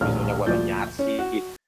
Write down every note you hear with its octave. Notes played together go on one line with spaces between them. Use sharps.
D#1 A#1 A2 F6
D2 A#2 F3 D5 G6
C#4
F#4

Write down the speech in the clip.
bisogna guadagnarsi